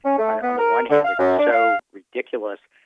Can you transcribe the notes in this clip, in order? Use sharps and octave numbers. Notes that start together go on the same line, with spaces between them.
C#4
A3
B3
A#4
D3
F5
F#2
D4
F5